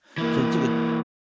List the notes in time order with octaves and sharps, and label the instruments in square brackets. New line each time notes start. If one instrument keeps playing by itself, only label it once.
[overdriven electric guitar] E3 A#3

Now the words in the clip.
所以这个